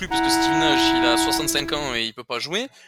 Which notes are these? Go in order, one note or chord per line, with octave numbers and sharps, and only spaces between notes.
E4 F#5 A#5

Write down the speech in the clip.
lui parce que Steve Nash, il a 65 ans et il peut pas jouer.